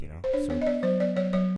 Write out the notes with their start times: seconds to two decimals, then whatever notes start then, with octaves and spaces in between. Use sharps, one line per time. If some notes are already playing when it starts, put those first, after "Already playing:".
0.24 C5
0.33 D4 C#5
0.50 B3 C#5
0.61 D#5
0.67 B3 D5
0.83 F#3 C5
1.00 B3 D5
1.16 F#3 C#5
1.33 F#3 C#5